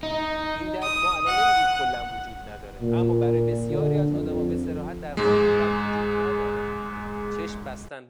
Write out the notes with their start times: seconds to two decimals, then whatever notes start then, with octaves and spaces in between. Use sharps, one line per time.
0.03 D#4
0.82 D#6
1.27 F#5
2.81 A#2
3.69 D3
4.10 F2
5.17 G#2 G#3